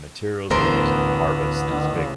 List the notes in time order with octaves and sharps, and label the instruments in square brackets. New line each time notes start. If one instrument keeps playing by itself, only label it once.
[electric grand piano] A1 [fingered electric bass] D2 [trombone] B3 [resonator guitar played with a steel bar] A#4 C5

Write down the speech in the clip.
materials they're using to harvest these Oh. big